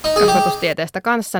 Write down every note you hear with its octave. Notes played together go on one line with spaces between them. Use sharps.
D#4
G#4
G4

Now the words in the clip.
kasvatustieteestä kanssa.